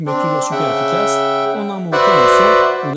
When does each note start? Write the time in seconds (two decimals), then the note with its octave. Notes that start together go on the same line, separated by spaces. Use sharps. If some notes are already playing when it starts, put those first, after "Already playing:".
0.06 C4 D4
0.52 C#3 E5 F#5 G5
1.92 F#4 B4 C5 D5 E5 F#5